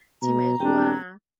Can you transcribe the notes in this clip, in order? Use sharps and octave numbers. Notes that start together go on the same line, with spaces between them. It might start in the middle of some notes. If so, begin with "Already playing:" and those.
B2 A#5
E1 C4 D4 G4 G5